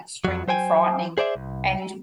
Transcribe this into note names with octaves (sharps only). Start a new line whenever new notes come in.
F2 F#3
F#3 C5 G5 G#5
G#4 C5 D5 E5
C2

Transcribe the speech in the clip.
extremely frightening. And